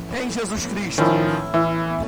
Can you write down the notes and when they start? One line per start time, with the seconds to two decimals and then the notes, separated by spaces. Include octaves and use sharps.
0.98 D#3 F3 C#4 E4
1.54 E3 E4 E5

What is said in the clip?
em Jesus Cristo.